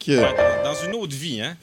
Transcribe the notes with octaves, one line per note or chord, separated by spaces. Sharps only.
D5
C5
D5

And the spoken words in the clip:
Ouais, dans, dans une autre vie, hein?